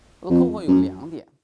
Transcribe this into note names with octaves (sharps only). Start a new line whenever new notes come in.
F2
F#2